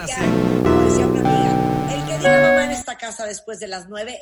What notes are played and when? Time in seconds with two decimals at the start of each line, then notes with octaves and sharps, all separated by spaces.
0.21 B1 F3 A3
0.65 E2 D#4 F4 G4 E5
1.25 D3 G5
2.25 B3 C#5 F#5